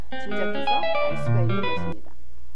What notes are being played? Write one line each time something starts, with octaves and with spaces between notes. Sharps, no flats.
C4
G#3
C#4
G#5
E5
D5
D2
A#2
G3
B4
F2